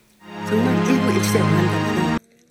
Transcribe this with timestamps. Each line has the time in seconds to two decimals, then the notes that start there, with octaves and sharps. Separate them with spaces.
0.19 G#2 F3 G#3 A#5
0.57 C6
0.95 G#2 D#3 G#3
1.33 A#5
1.69 D#2 D#3 A#3